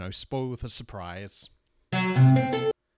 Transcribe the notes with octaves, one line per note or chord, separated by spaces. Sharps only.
F#3
C3
C4
A4